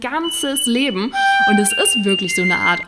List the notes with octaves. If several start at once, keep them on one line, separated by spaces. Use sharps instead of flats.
F#7
G5
F7
C7